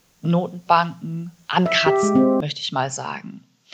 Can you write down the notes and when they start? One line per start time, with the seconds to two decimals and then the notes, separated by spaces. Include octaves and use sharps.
1.66 E5
1.86 G4
2.03 G#3
2.15 C4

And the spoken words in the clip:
Notenbanken ankratzen, möchte ich mal sagen.